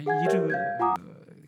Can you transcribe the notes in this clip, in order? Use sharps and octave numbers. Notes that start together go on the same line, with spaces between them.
G#4 F#5 G#5 G#6
G4 A#4 B4 C#5 E5
F5 G6 G#6
F4 F#5 G#5 A#5 D6 D#6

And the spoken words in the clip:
이르